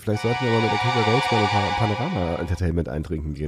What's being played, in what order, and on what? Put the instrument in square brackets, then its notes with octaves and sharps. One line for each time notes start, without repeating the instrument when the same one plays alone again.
[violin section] C5 F#5 G#5 A#5 B5 D6